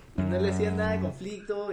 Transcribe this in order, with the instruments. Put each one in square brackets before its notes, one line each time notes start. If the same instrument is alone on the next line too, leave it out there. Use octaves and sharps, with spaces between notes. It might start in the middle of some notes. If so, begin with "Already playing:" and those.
[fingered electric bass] F#2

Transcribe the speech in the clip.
Y no le hacía nada de conflicto.